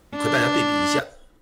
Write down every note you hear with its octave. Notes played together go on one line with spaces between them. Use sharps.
D4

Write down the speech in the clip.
和大家对比一下，